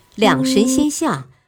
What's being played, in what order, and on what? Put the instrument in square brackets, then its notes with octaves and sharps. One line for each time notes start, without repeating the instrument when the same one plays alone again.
[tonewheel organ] C4